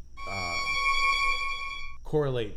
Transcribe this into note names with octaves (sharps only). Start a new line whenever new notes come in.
C#6 D7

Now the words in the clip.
uh, correlate